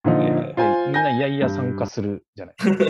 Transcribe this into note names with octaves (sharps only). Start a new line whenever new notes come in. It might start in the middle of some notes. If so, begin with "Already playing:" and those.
A#2 D3 F3 D#4
F4 C5 G#5
G#5 G6 A#6
G2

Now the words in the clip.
はいはいはでい。みんないやいや参加するじゃない。